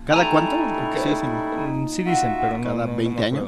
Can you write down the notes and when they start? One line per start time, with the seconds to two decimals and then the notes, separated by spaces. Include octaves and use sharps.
0.14 G3 A3 D#4 E4 G#5 A#5
2.06 F4 F#4 E5 F#5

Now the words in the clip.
¿Cada cuánto? Porque, Sí dicen. mm, sí dicen, pero no. ¿Cada no- no 20 me acuerdo.